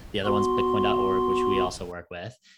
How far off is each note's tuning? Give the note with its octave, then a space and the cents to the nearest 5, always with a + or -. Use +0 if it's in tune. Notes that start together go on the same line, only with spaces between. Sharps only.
B3 +0 F#4 -5 C6 +0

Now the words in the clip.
The other one's Bitcoin.org, which we also work with.